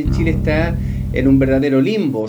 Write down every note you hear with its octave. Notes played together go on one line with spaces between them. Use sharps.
F#1 C2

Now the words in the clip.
en Chile está en un verdadero limbo, o